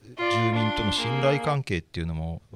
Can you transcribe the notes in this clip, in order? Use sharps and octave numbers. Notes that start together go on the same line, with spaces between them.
F4 D5
D4 C6
A#3 G#4